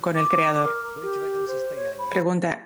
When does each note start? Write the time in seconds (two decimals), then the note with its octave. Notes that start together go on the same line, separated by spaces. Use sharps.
0.15 D6
0.64 A#4
1.02 G4
1.48 C5
1.76 C#5
1.99 B5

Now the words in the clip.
con el Creador. Pregunta,